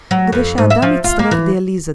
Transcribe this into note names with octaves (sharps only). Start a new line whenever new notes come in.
F#3
F2
G#2
E5
F3
F4
A#3
E3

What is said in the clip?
כדי שהאדם יצטרך דיאליזה.